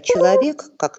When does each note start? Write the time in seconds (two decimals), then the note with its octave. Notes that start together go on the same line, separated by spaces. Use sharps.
0.09 B4
0.15 D#5
0.21 C5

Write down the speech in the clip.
человек, как